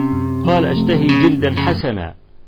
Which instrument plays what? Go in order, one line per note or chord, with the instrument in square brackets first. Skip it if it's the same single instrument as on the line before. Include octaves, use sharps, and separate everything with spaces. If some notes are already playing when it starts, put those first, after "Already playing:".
Already playing: [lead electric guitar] C3 [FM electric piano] C#4
[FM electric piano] F#2
F3
A3
[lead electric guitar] C#3 [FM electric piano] C#4
[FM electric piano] F#2
[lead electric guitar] C#3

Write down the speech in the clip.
قال أشتهي جلدا حسنا